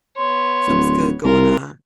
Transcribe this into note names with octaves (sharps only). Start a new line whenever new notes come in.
B3 C#5 C6
D1
C2 F4 A#4